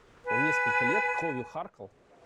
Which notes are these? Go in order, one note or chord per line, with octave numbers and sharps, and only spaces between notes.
B4 G#5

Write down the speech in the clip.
Он несколько лет кровью харкал